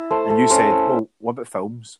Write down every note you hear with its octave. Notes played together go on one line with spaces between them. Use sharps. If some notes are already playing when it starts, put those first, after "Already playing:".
Already playing: E4
A3 C5
A3
C#4 C5
E4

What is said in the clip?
And you said, well, what about films?